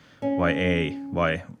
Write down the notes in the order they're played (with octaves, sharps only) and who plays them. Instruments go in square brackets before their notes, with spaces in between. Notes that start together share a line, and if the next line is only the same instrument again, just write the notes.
[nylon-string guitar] C#4